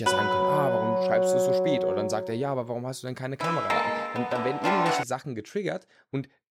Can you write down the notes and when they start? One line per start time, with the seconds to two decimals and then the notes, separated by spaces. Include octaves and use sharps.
0.06 F#3 B4
3.41 E3 E4
3.70 G#3 A#3 A4
4.16 B3
4.31 D3 E3
4.64 D3 G3 D4 F4
4.86 E3 F#4 D5 F#5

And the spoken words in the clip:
ja sagen können, ah, warum schreibst du es so spät? Oder dann sagt er, ja, aber warum hast du denn keine Kamera da? dann, dann werden irgendwelche Sachen getriggert und